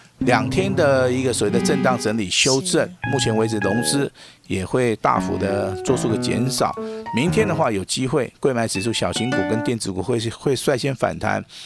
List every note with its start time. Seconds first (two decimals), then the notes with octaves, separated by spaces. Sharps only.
0.21 G2 A#2 C#3 C4
1.49 F#3 G3 B3 G4 G#4
3.04 A#2 C4 G#5
3.62 D#2 G#5
5.16 F#2
5.49 F#4
5.87 A1
6.09 B2
6.58 C#6
6.77 A3
7.06 A#5
7.26 D#2
7.38 G#2
8.75 A5
9.16 F#5
9.32 D4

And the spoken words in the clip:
两天的一个所谓的震荡整理修正，目前为止融资也会大幅的做出个减少。明天的话有机会，贵买指数、小型股跟电子股会会率先反弹。